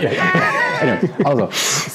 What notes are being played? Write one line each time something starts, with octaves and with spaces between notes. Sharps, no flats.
F#4
G#4
C#5
B4
A4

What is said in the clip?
Ja, also,